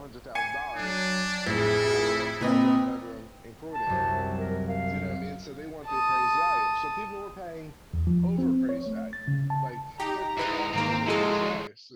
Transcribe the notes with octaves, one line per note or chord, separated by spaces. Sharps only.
G#5 C#7
F#3 D4
A1 F2 E4 G#4
A#2 C4 B4 D#5
A5
C2 F#2
A#4
F5
A5 D#6
E2
F3
C4
C#5
A3
A6
C#3
A5
D#4 G4 A#5
G#2 E4 B4 D#5
G#2 D#3 A#3 C4
F3 F#3 G#3 E4 F#4 A4